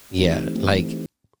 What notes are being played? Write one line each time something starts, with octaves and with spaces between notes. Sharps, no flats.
E3 A3 C4 D#4 G4
E3 A3 C4 D#4 G4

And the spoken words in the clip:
Yeah. Like